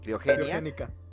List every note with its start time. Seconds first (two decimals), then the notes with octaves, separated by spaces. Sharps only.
0.29 C#5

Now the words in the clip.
criogenia criogénica.